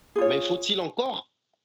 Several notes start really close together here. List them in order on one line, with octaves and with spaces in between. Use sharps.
G#4 F4 C#5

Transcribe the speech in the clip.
Mais faut-il encore